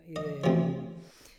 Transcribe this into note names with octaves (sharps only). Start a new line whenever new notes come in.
D#5
D2 C3 F3